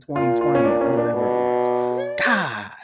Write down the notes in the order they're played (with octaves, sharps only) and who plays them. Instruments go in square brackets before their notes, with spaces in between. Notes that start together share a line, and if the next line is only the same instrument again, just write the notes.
[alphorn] A#2 [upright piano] F4
[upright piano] F4
C#4
[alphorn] A#2 [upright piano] D4
[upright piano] C#4
D4
[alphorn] B2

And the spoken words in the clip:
2020 or whatever it was." God.